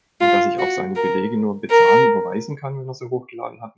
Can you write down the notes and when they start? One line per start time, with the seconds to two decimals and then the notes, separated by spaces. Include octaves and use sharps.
0.21 F4
0.58 F#4
0.96 A#4
1.70 A#4